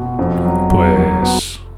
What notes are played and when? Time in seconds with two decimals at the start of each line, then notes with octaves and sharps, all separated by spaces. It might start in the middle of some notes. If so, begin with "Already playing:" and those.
Already playing: B2
0.19 F2
0.44 F#3
0.70 F#3
0.97 F#3
1.22 B3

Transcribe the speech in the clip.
pues,